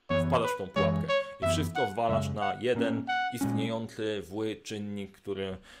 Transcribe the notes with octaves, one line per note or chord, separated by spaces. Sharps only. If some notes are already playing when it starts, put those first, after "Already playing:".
F#2 E3 B3 C#5
B4
F#2 E3 G#3 C#5
C#5
F#2 E3 B3 E5
F#5
F#2 C#3 G#3 E5
F#5
A#2 A#3 C#4
F#5
A#2 G#3 C#4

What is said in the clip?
wpadasz w tą pułapkę i wszystko zwalasz na jeden istniejący zły czynnik, który